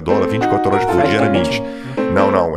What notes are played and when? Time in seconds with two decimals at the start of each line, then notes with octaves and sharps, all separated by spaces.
0.09 A3 C4
0.41 D#4 F#4
0.72 F#4 A#4
0.88 F4 A4
1.03 C#4 F4
1.20 C#4 F4
1.35 A#3 C#4
1.97 A3 C4
2.18 A3 C4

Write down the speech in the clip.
dólar 24 horas por dia na? Mint. Não, não.